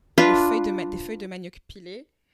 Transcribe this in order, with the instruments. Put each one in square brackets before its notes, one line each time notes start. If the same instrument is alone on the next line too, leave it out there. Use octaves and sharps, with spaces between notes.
[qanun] D4 F4 B4